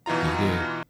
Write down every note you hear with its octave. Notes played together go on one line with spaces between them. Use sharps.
B2 E3 D#4 F4 A#5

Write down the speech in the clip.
有一个。